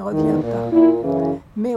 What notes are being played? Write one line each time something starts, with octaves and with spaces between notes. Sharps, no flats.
E2 D#3
A#2
A#2 E4
F#2 C#3 E3